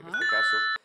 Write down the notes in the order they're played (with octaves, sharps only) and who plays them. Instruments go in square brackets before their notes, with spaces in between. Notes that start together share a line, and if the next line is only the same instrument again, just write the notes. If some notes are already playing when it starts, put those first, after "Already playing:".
[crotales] F#6
A6
E6